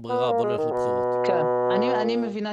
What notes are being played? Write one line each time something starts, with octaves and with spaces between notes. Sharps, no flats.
B3
A#3
G#3
D#3
B2
A#2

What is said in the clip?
ברירה, בואו נלך לבחירות. כן, אני, אני מבינה